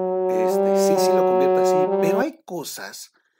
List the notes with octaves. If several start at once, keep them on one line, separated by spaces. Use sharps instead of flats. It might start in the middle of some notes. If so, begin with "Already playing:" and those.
Already playing: F#3
G3
F#3
G3